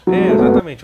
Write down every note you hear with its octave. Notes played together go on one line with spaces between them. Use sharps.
F#3
G#3
A3
B3